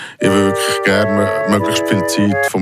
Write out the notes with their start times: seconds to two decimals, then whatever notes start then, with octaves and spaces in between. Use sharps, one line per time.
0.18 G4 A#4 D5
0.88 A4 C#5 E5
1.58 E4 G#4 B4 D5
2.27 G#4 C#5 F5 G#5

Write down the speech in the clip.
ich will wirklich gerne möglichst viel Zeit von